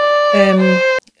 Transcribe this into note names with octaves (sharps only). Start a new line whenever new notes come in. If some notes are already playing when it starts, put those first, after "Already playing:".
Already playing: D5
C5